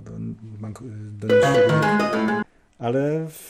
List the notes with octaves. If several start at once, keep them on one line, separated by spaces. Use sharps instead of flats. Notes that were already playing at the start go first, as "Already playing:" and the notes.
B4
C#3
B4
D#3
G#3
D#5
A2
G#3